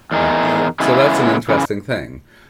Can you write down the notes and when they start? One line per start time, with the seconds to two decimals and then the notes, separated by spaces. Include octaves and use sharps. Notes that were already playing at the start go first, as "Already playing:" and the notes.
0.11 E2 D#3 A#3 D#4 G#4
0.80 C#3 E3 G#3 B3 E4
1.49 C#3 E3